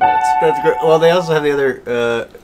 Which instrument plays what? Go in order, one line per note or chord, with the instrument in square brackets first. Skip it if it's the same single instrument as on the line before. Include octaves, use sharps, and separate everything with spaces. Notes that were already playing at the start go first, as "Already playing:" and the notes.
[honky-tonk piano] F#5 A5